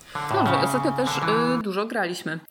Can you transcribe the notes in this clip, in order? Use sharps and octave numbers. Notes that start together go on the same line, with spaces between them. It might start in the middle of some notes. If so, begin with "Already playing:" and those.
D3
A2
C#3
D3
E3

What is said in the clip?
Dobrze, ostatnio też y, dużo graliśmy.